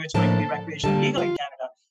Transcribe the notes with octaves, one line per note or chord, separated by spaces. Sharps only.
A2 F3 A#3 D4 A4 A5
D3 G3 A#3 A4 A5
F4 F5